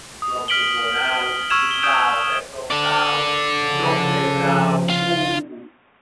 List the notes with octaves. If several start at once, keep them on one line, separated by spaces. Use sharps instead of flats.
D#6
F6 B6 D7 F#7 G7
C#6 E6 F6 G#6 E7 F7
G7
D#6 F6 G6 D7 E7
A4 D5
C#3 F3
F4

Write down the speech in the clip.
Lobo temporal, occipital, pré-frontal, tronco cerebral, bulbo,